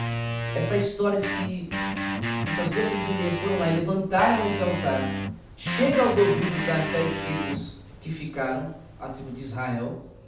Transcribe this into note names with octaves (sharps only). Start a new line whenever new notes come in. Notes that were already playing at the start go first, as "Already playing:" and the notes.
Already playing: A#2
G2
G2
G2
A#2
G2
G2
G2
F2
G2
A#2
G2
F2
G2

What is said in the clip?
Essa história de que essas duas tribos e meias foram lá e levantaram esse altar, chega aos ouvidos das dez tribos que ficaram, a tribo de Israel,